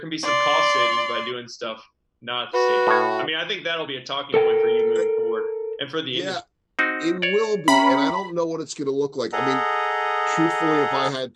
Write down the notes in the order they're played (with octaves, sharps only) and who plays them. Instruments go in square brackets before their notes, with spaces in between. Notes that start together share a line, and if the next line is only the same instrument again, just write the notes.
[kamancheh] D5 C6
[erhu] F#4 [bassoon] B4
[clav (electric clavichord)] A2 C#5
[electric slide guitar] A4 A#4 G5
[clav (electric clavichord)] C4 D#4 F#4
C#5 D5
[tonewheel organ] C#4 [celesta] E5 G5 A#5 [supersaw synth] B5
[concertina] G#4 A4 D#5 F#5 A#5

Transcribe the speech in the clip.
can be some cost savings by doing stuff not at the stadium. I mean, I think that'll be a talking point for you moving forward and for the yeah, industry. It will be, and I don't know what it's going to look like. I mean, truthfully, if I had